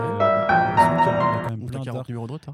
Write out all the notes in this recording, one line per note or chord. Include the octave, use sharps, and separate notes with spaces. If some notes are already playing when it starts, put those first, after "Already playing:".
Already playing: A#3
G3 E5
A#1 G5
E2 A#5
A#5
G3
C6